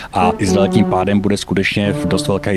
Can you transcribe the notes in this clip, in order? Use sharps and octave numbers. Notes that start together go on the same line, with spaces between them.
A3
F#3
D3